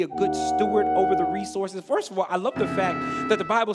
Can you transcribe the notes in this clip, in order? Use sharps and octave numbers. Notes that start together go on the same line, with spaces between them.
D#2 A#3 F#5
D1 F2 C#3 E5